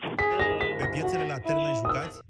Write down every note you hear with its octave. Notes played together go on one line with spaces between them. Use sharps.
G#4 B6
A#6
B6
A#6
F#4
E4
D#6
E6